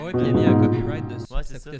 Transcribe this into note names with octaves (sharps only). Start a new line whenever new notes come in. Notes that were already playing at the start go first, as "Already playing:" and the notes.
B2
A#2 C#3
G#2 B2
G#2 B2
A#2